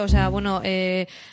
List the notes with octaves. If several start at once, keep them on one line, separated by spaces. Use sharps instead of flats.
C2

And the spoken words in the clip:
O sea, bueno, eh,